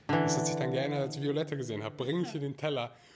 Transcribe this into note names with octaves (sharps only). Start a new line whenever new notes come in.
D3 E3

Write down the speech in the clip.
Das hat sich dann geändert, als ich Violette gesehen habe. Bring ich ihr den Teller